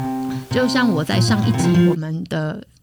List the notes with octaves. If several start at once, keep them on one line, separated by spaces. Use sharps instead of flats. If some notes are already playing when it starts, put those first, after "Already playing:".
Already playing: C3
C3
A#2
A2
A#2
C3
E3
F3
F3